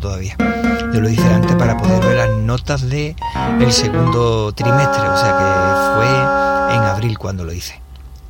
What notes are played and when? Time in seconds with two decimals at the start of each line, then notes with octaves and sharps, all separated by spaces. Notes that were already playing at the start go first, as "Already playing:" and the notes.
0.40 A#3
0.64 A#3
1.18 F3
1.43 F3
1.61 A#2
1.84 F#3
2.02 C5
3.22 A#5
3.35 C2
3.47 A#3
3.60 B3
3.78 G#4
3.93 E3
4.07 C6
4.60 G3 C#4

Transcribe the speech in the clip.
todavía. Yo lo hice antes para poder ver las notas de el segundo trimestre, o sea que fue en abril cuando lo hice.